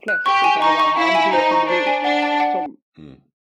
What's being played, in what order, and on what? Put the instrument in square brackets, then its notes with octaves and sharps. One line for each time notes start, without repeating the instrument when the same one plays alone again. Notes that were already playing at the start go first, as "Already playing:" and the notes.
[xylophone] F#6
[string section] G4 [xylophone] C#6
[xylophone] G#5
[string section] D#4 [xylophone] C#6
[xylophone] C#6
[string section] E4 [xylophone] F5
[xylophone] G#5
[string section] D#4 [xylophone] C5
[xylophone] C#6
[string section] D4 [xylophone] C5
[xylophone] G#5
[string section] D4 [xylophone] F#5
[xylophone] A5
F#5